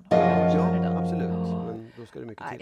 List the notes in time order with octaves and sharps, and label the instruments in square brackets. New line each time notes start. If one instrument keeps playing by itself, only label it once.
[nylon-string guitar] F#2 F3 G#4 D#5